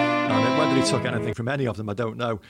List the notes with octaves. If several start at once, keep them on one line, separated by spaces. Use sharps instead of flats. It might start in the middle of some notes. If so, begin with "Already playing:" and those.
Already playing: B2 D4 F4
A2 E3 C4 E4
A2 E3 G#3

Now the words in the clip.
And uh, whether he took anything from any of them, I don't know.